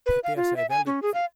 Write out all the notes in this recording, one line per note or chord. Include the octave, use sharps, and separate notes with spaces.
B4
F5
F4
E5
G#5
C#4
G#4
F5